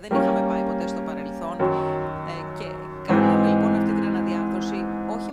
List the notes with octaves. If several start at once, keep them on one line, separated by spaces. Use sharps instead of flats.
G3 A#3 C#4
F#2 D#3 F#3
G#2 E3 G#3 C4